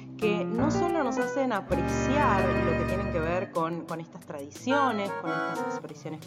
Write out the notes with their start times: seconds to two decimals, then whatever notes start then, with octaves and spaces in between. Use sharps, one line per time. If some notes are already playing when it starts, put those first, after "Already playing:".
0.22 F3
0.58 A#1
0.74 G4
1.05 C4
1.17 B4
1.70 C#2 A#2 F#3 G3 C#4 D#5
4.70 A#4 F6 G6
4.89 E5
5.08 A#4 C#5
5.26 C#4 E4 B4 F#5 C#6
5.55 B3 C4 A#4